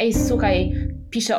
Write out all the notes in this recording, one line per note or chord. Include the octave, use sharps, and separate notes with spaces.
D#1 G#1 C4 D4